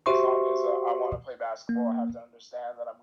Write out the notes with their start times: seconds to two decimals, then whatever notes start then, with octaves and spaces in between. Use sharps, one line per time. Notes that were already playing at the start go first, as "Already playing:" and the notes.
0.06 F#4 G4 C5 E5 C6 C#6
1.69 A#3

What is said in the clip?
as long as uh, I want to play basketball, I have to understand that I'm